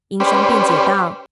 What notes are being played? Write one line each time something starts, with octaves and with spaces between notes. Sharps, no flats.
C#4 G4 B4 C5 D5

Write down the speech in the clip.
鹰双辩解道。